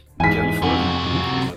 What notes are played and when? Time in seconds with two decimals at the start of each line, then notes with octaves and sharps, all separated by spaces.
0.20 E2 G#2 G#5 B6
0.62 F2 C3 F#4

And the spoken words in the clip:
gerne folgen Mhm. und mal